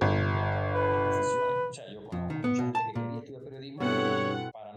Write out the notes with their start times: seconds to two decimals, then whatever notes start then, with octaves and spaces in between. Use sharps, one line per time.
0.01 G1
0.75 B4
2.12 F2
2.30 D#3
2.44 B3
2.59 B2
2.75 A5
2.95 A#2
3.80 G2 B2 C4 E4 A4 C#5 F#5